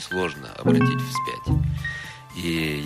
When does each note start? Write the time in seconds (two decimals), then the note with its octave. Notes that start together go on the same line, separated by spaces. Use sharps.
0.11 G6
0.65 B2 F3 A3 B3 G#4
0.81 C3 C#6 G6 E7
1.15 C6
1.47 B1 E2 C3 D#3
1.85 A#6